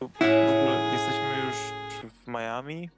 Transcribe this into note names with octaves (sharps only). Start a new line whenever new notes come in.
A2 C#4 E4 F#4 G#4